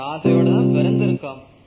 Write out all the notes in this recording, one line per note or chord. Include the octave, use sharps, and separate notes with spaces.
C3 G3 C4 F4